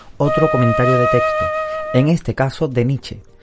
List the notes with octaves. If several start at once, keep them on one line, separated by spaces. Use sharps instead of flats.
D#5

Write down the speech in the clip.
otro comentario de texto, en este caso de Nietzsche,